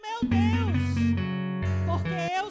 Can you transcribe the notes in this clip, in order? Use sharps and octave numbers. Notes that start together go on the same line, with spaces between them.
B3
F#2 A#3
B3
A#3
C#3 B3
A#3
C#3 F#3
F#2
E3